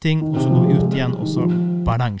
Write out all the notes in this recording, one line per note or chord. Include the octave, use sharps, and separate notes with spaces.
D#3
C3
F3
G#3
G#3
G3
D#3
F3